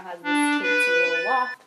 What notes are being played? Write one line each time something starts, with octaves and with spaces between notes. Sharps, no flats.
D4
B4
A6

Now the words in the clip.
has this teensy little loft,